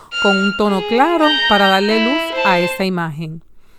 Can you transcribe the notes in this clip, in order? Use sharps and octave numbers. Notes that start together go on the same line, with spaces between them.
F6
G#4
A#5 G6
E4
C5 A5